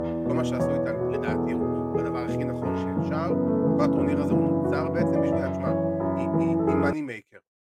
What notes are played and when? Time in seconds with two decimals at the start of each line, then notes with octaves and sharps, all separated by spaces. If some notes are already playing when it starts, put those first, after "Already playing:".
Already playing: E2 D5
0.25 B2
0.60 E2 C#5
0.87 E4
0.93 B2
1.00 F#4
1.14 G#4
1.27 E2 A4
1.61 B2 G#4
1.94 E2 G#4
2.28 B2
2.62 F#2 A4
2.96 C#3 E3 C#4
3.30 F#2 B3
3.47 A3
3.63 C#3 E3 B3
3.81 C#4
3.97 F#2 D4
4.31 C#3 E3 E4
4.64 F#2 F#4
4.82 B4
4.99 C#3 E3 C#5
5.16 D5
5.32 F#2 E5
5.66 E3 C#5
6.00 F#2 E4
6.34 E3
6.59 A4
6.67 F#2 G#4